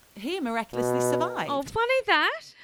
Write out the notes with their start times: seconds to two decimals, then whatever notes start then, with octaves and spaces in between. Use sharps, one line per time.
0.73 B2